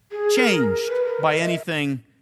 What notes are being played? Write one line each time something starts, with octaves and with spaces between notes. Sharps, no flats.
G#4
A#4
B4
A#4
D#5
E5